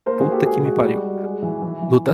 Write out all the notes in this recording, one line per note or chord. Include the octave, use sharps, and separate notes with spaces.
A#3 A#4 C5
F#4 G#4
A#3
G4 A4
G#3 F#4 G#4
G#3 F#4
G3 F#4
G3
G#3
E3
E3
E3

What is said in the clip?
Puta que me pariu. Luta